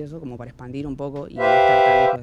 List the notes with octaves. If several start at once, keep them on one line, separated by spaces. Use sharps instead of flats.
G4 B4 C5 E5 F5